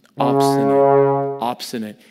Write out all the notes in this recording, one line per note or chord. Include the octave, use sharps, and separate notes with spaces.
C#3